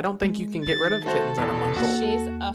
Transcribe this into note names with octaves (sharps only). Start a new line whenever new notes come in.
G#3
D#3 A6
A3 F#4 A4 C5
A1 E2
D#2 F#4 F#5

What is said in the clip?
don't think you can get rid of kittens at a month old. She's a